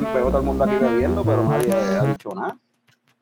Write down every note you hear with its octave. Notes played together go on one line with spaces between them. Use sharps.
A3
B1
C2
G#3
A#3
E2
A2
D3
G3
C#3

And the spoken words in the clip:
el- veo todo el mundo aquí bebiendo, pero nadie ha dicho nada.